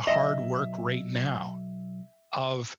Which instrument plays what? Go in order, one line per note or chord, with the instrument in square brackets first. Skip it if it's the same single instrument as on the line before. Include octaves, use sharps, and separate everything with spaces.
[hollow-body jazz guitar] B1 F2 D#5 [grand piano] E5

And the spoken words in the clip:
hard work right now of